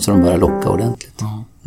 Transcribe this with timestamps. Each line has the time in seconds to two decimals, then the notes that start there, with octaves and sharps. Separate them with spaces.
0.14 C4
0.48 G3